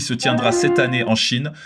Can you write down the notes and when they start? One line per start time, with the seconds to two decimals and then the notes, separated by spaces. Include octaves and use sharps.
0.23 C4
0.30 D#4
0.37 B3
0.44 G4
0.51 F4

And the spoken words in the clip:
se tiendra cette année en Chine